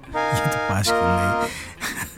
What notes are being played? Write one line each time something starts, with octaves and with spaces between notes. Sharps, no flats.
D#4 A#4 F5 G#5
A#3 F4 A#4 D#5